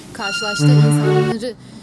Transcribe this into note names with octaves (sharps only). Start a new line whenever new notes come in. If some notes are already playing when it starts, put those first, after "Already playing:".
F6
D3
F#4